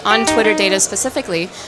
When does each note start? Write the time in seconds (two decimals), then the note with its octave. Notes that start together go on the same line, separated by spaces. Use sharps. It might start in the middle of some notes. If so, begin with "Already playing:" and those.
0.11 G4
0.27 D#4
0.44 D#4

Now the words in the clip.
on Twitter data specifically.